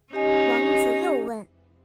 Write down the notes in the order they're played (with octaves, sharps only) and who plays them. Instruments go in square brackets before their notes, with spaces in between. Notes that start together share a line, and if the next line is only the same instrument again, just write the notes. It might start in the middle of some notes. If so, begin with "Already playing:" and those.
[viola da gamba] C#4 D#4 [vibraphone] G4 D#5 G#5